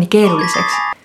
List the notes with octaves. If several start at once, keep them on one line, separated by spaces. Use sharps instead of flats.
A5 B5 C#6 D6
G#6 A#6 B6
C#6 D#6 A6 A#6 C7
G#5 B5 A#6 B6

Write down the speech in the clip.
nii keeruliseks.